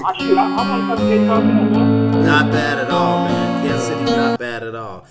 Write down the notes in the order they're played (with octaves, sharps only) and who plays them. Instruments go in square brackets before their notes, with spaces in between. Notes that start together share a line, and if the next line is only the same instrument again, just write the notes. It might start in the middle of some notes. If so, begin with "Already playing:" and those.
[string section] F#3 [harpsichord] C#4
[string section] G3 [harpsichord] C#4
[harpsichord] G#2 [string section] G#3
[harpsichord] A1
[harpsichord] A1 [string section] A3
[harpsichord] A1
[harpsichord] A#2 [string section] C#4
[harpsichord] F3
A#2
A#2
A#3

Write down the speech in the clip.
I, I shoot. I, I want to touch base out there, man. Not bad at all, man. Kansas City's not bad at all.